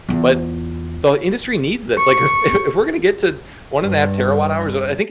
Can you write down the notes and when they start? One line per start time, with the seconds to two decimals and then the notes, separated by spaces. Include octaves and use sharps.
0.09 E2 F4
1.98 C#6
3.82 G2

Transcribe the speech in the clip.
But the industry needs this. Like, if we're going to get to one and a half terawatt hours, I think